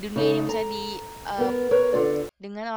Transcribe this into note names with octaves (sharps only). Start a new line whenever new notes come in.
C#3 D#4 A4
A#5
B3 A#4
A#4 B4 C#5
D3 F4 D5